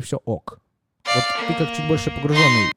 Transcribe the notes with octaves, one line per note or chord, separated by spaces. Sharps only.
D5 F5
A#3
D#4 C6